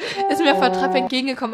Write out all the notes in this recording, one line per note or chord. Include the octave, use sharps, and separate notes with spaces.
G4
F#3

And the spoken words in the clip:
ist mir auf der Treppe entgegengekommen.